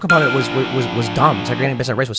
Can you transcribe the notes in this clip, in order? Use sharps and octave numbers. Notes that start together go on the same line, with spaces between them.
F3 D4 F6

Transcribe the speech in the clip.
component was was was dumb. Segregating based on race was